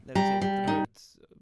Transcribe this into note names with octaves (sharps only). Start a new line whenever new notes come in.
G3 A#5
G3
D#4